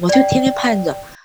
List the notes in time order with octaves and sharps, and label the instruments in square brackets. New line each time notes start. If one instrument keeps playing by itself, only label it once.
[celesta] D5 G5